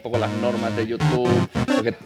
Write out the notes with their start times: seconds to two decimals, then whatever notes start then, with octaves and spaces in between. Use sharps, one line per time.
0.14 G#2
1.00 D#2 D3 D#3
1.25 G#2 C3 F3
1.55 D#2 G#2 B2
1.68 C4 D4 C#5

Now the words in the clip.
poco las normas de YouTube? Porque